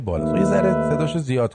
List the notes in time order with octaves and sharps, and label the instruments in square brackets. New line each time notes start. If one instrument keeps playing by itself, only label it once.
[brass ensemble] D#2 A3 D#4 B4 E5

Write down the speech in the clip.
بالاست یه ذره صداشو زیاد